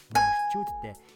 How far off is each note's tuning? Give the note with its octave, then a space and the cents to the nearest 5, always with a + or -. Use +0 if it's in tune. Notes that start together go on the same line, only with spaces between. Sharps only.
G#5 -5